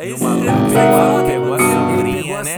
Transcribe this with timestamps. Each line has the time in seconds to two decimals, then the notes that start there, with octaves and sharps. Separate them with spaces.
0.20 F#1 F3
0.47 G#1 E2 A2 C3 G5
0.74 C3 A#4 E5 F#5 D#6
1.14 F#4
1.59 G2 B2 D#6 C#7